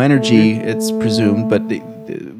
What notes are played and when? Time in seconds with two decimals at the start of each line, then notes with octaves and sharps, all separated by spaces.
0.14 A3
0.60 A3